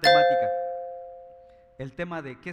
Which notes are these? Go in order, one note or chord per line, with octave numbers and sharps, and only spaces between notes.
C5 F5 A6